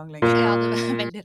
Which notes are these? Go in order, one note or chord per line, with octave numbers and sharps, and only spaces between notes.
A#2